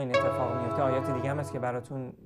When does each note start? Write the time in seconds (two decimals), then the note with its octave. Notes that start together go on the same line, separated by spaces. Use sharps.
0.14 G2 C#3 E4 C#5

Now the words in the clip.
این اتفاق میفته. آیات دیگه هم هست که براتون